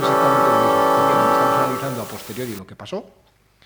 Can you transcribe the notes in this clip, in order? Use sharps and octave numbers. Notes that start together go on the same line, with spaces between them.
E3 G3 C#4 G4 A4